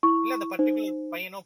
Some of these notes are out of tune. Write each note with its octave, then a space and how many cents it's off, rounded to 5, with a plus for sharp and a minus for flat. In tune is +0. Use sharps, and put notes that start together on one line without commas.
E4 +0 C#6 +0
D#4 -20 C5 +0